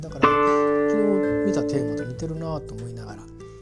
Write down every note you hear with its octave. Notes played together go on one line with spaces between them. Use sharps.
D4 A4 C6 D6 F#6